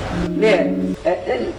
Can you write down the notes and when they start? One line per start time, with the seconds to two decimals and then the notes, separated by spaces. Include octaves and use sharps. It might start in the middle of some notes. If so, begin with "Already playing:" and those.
0.10 F3 D#4
0.35 D4
0.60 F#3 C#4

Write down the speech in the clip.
练，哎哎